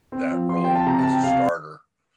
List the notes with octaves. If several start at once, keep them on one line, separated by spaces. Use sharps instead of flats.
C4
F3
F3 C6
C4 G5
A5
C3 A#5
A5
C3
G5
C3 F5